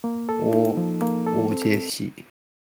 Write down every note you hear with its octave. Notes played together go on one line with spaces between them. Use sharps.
A#3
A4
D#4
F3
A#3
A4
C4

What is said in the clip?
O、OJC。